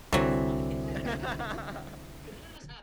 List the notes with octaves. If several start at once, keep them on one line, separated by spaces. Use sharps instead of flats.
C2 D3 E3 F#3 C4